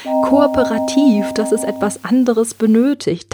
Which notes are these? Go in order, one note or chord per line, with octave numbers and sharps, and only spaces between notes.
C4 D#5 G5 A#5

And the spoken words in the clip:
kooperativ, dass es etwas anderes benötigt.